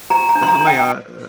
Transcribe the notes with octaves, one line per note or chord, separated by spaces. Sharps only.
G4 A#5
A#5
D4
C6
A#5
D4
G5